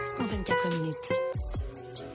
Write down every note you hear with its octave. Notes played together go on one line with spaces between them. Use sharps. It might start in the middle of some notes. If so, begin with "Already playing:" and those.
Already playing: G#4
A#4
B4
C5